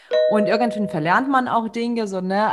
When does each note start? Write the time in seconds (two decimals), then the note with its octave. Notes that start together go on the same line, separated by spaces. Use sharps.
0.11 B4 D#5